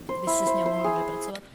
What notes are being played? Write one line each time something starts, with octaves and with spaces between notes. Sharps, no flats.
C5
E4
C5
C5
G#4